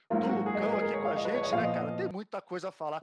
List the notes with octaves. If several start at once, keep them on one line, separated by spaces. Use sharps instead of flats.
G#2 F#3 A#3 F4
F#4
G#4
D#5
B4
G#4
A#4
C#5
F5
D#5
B4
C#5
D#5
A#2 F3 B3 F5
D#5
D#5